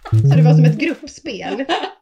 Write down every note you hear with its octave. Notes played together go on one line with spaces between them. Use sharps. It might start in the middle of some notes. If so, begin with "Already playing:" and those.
A2
C#3
D#3